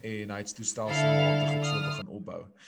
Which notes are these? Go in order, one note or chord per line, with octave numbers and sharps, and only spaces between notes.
D3 E4 A4 F5
D#6 F6